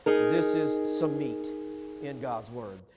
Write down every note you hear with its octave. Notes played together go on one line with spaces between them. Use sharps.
D#4 G#4 A#4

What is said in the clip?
this is some meat in God's word.